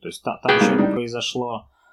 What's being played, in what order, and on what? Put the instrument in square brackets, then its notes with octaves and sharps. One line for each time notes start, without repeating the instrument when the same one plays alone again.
[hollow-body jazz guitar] G#4 B4 G5
[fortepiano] G#2 G3 A#3
G3 D4 D#4